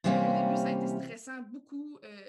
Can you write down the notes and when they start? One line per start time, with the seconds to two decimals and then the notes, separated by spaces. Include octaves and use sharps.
0.04 C3 E3 G3 A#3 C4 C#4